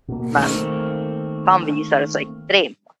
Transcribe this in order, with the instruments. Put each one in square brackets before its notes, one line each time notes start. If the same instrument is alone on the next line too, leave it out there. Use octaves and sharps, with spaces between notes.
[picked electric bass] B2 A#3
[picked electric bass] D#3 [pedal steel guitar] A3 A#3 C4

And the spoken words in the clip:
Men han visar det så extremt.